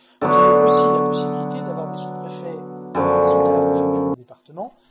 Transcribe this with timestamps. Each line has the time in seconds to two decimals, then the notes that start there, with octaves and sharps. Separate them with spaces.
0.21 D3 F#3 B3 F#4
2.95 F#2 D3 F3